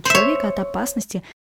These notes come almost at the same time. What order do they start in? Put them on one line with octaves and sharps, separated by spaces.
C5 E5 C#5